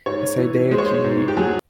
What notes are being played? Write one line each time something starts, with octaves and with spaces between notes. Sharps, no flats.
G#2 C#5
E3
G#3 C5
C#5
C5
G#2
G4
F#3 G#4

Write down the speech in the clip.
essa ideia de